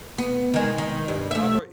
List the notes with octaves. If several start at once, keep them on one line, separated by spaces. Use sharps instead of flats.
B3
D#3 G#3
D#3
G2
A3 E5